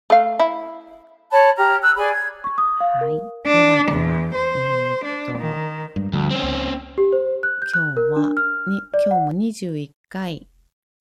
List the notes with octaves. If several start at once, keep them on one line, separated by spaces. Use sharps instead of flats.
A3 F5
E4
C#5 A5 B5
G4 A#5 F6
E6 F#6
G#4 D5 G#5 B5
G#6
C#6
D#6
F5
A#4
D4
E2
C5
D4
D#3
G2 G#3
D2 D3 F3 G3
C4 C#4
C#2
G4
C5
F#6
G6
F#6
A#4
D4
F6
D5
F#5